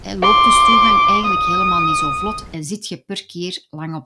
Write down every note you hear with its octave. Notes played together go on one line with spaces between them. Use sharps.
C6 D6
D#6